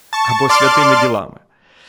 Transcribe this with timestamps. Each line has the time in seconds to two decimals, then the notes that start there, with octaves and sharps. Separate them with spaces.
0.13 A5 C#6
0.50 D5 A5 C6 D6 F6